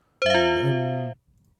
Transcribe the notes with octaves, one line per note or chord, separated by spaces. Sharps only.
F4 C5 E5 F5